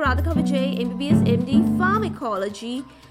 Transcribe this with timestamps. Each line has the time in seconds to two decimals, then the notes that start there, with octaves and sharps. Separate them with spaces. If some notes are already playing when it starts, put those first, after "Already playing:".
0.05 E2
0.36 F#3 B3
1.10 G#2 C#3 F#3 A3
1.52 G1 A3 B3 D4